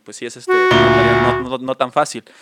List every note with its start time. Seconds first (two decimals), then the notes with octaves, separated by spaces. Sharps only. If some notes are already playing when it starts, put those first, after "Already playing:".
0.48 F#4
0.71 D2 A#2 G7